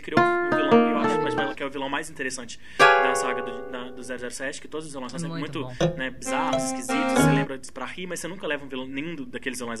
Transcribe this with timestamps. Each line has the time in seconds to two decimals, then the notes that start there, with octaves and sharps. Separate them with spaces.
0.17 F4
0.52 D#4
0.71 A#3
1.04 A4
1.38 G5
2.79 G4 G#4 B4 C#5 F5 G#5
5.81 E3 F3
6.26 C4
6.53 E5
6.89 A#3 C4
7.16 D#2 G#3 B3 C#4